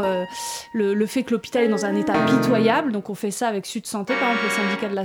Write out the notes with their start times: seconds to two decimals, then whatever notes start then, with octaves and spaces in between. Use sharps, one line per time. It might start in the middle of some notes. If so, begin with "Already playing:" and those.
0.03 A#5
1.57 C#4 A4
1.86 D#4
2.14 C3 D#3 F3 A3 D4 A#4
4.08 G3 A#3 C#4 F#4 C#6